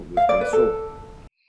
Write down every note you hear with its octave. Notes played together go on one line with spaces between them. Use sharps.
F5
D5
B4
A4